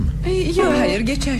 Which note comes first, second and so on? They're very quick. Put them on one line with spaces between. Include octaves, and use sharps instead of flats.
F#4 C4 B3 D4